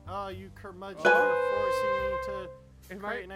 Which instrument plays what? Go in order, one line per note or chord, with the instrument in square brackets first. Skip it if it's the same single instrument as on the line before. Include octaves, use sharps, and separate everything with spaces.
[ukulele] B4 G#5 [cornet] C5